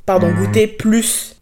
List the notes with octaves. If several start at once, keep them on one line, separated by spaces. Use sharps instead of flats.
G#2